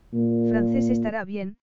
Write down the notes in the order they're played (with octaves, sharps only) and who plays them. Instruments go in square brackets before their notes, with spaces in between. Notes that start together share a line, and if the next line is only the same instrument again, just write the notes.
[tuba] A#2